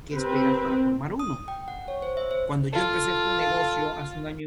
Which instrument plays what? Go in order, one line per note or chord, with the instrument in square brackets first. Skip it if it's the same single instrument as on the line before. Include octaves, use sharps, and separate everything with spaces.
[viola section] C4 [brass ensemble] G4 A#4 B4
[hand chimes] D#6
G5
F#5
C#5
C5
E5
C5
[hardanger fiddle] F4 [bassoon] A4